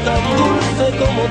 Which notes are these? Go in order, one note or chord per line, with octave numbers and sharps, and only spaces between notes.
C4
C#4
G#3
G4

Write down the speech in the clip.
tan dulce como